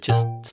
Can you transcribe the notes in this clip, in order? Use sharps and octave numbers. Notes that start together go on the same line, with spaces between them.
A#2 G5